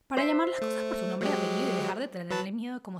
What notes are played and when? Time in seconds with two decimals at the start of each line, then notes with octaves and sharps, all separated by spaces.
0.17 C5 E5
0.62 A3
1.21 F#3 G#3 G4
2.31 F#3 B4 A5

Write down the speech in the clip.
Para llamar las cosas por su nombre y apellido y dejar de tenerle miedo como